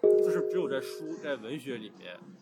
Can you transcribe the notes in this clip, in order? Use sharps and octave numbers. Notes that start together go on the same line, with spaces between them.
F#4 G#4 A#4 D#5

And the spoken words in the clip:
就是只有在书在文学里面，